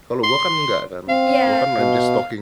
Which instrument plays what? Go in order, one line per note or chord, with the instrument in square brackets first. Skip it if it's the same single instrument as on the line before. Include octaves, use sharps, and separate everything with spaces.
[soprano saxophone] C6
[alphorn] C4 [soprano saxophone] F5
[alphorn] B2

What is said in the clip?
Kalau gua kan enggak kan. Iya. Gua kan I'm just talking.